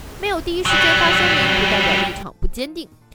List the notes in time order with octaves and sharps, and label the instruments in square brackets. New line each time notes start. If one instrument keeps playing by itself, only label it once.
[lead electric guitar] F#3 G3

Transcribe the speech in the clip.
没有第一时间发声明，不代表立场不坚定。